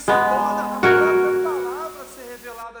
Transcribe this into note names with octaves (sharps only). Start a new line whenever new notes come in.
G#3 B3
F#4 A#4 C#5